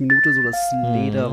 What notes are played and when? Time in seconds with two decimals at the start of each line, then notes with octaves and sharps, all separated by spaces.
0.10 A6
0.53 F5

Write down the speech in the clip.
Minute so das Leder, mhm.